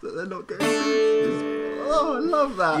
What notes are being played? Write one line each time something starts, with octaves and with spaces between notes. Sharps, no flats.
A3 D4